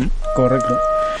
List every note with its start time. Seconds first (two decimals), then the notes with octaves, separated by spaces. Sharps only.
0.25 D#5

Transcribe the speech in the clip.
correcto.